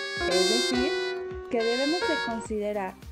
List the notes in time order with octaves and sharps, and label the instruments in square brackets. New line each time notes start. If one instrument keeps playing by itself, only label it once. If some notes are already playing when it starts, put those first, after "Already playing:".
Already playing: [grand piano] G4 [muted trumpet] C#5
[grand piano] F4
[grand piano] F#4 [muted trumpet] C5
[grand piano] F#4 [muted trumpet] B4
[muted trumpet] C5
[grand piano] A#4 [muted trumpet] C#5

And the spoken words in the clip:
Es decir, que debemos de considerar